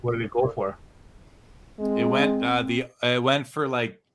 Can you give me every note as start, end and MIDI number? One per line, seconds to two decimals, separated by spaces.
1.80 2.47 56
1.80 2.80 60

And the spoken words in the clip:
What did it go for? It went uh, the it went for like